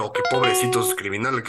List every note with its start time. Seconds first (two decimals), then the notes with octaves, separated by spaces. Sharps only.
0.15 B4
0.25 F5
0.34 B4
0.44 F#4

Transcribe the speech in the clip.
o que pobrecitos criminales.